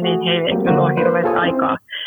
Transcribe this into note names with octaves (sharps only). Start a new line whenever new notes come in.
A3 F#4 G#4
F#3 G3 A3 A#3 C4 G4
D3 F#3 G#3 A#3 F#4 C5
A#3 D4 B4 C5
F4 G#4 A4 C#5 G#5 D#6
C4 C#4 E4 C5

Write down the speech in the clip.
niin heillä ei kyllä ole hirveästi aikaa,